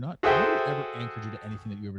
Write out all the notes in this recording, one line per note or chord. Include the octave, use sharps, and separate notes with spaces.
F#4 G#4 A4 C5 E5 G5